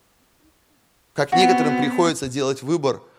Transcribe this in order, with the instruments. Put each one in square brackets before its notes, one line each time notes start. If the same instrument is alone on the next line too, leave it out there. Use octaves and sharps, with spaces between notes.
[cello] B3 C4 [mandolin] F#4